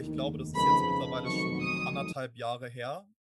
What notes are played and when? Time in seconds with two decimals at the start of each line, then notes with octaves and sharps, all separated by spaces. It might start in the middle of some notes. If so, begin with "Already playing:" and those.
Already playing: F1 D#2 D#3
0.55 F2 C#3 F3 B3 D#4 B5
1.25 F1 F2 D#3 F#3 C#6
1.61 D#6
1.96 D#3 F#3